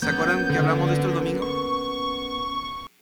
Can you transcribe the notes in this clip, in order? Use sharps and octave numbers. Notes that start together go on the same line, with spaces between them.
A#3 B3 C#4 G6
D3
C#6